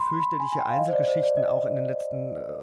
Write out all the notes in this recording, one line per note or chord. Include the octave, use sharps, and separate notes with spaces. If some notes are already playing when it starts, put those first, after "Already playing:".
Already playing: B5 C6
B5
G#5
G#5
G5
F5
D#5
C5
D5
C5
D5
D#5